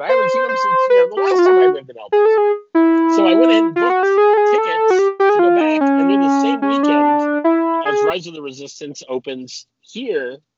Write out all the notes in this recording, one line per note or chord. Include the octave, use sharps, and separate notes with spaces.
C5
C5
B4
G4
F#4
F4
F#4
G#4
A4
G#4
E4
F4
F#4
G4
G#4
A4
G#4
A4
F#4
G4
G4
G#4
F4
D#4
C#4
C#4
D4
E4
G#4